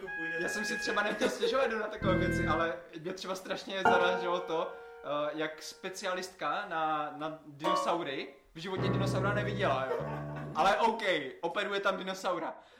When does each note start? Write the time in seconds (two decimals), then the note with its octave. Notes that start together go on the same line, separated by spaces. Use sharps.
0.08 G#5
2.02 E1 A2 E3 C5
3.85 A#4 F#5 G5 F6
7.64 D#4 F4 C#5 D5
8.77 B1 C#3 E3 G3
10.00 D2
10.57 A#5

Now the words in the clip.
já jsem si třeba nechtěl stěžovat na takové věci, ale mě třeba strašně zaráželo to, eh, jak specialistka na, na dinosaury v životě dinosaura neviděla, jo. Ale OK, operuje tam dinosaura.